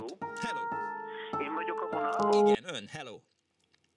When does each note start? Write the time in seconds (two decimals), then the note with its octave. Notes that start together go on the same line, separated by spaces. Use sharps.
0.22 A#4
0.72 A4
1.33 A4
1.93 F5
2.19 G#3